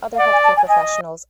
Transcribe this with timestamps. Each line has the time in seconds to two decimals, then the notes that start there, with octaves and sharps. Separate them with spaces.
0.14 F5
0.19 D5 F#5
0.33 G#5
0.44 A5
0.57 G#5
0.69 D#5 G#5